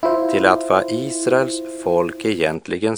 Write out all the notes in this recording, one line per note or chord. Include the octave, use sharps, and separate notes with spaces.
E4 F4 C5